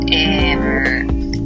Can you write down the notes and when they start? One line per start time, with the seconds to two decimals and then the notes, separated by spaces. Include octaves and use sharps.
0.25 G3
0.40 C4
0.55 A3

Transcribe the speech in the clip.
em,